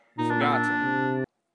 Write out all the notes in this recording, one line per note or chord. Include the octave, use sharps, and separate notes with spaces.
A#2 D#4
D4
C4
D4
C3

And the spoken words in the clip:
forgotten.